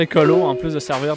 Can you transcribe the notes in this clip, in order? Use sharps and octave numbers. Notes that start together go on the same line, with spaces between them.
C5
F#4
D#5